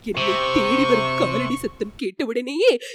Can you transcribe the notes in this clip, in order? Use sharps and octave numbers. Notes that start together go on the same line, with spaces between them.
C3 C5 C#6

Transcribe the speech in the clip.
என்னை தேடி வரும் காலடி சத்தம் கேட்டவுடனேயே